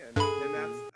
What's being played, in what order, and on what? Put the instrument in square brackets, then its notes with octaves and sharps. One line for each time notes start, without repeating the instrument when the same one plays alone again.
[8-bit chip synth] G2 B5 [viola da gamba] G#4 [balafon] A4